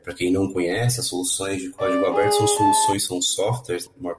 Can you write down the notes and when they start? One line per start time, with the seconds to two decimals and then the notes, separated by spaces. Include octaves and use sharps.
1.80 D5
2.12 G#4
2.59 A5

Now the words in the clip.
Para quem não conhece, as soluções de código aberto são soluções, são softwares, na maior